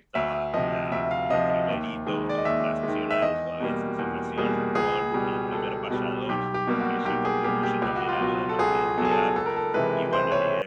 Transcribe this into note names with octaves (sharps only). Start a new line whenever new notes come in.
D2 E5
C3 F3 D#5
D2 E5
F5
C3 F3 D#5
D#5
D#2
D#3 G#3
D5
D#5
D#2 E5
D#3 G#3
E5
E2 D#5
B2 G3 A#3
E2
B2 G3 A#3 G#4
C#2 G#4
B2 G3
C#2 A4
B2 G3
B1 G4
G4
B2 G3 A#3
F#4
B1 G4
G#4
B2 G3 A#3 G4
G4
C#2 G4
F#4
F4
B2 F#3 F#4
A4
C#2 G#4
B2 F#3 G#4 A4
A4
C#2 A4
A#4
A4
C3 E3 G#3 B4
C#2 C5
C#5